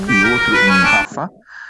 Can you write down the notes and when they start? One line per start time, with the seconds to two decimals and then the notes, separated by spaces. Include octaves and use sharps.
0.08 G4
0.24 A#4
0.38 A#4
0.53 B4
0.68 C#4
0.84 D4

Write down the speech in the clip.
e outro em Rafah,